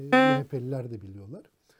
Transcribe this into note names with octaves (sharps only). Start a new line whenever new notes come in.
C4